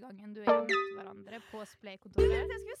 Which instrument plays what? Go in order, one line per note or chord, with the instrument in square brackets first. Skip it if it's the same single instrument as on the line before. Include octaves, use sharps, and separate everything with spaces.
[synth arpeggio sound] A#3 A4 D5
[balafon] G4 [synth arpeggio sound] D#6 A6 B6
[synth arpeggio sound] C#2 [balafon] G4 A4